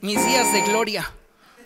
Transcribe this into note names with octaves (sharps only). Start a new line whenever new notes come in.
C#2 F3 A#5 D7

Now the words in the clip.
mis días de gloria,